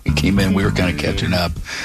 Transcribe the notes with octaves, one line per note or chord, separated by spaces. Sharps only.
D2
A#1
G#3
G#1
D2
G2
A2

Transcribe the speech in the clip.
He came in. We were kind of catching up,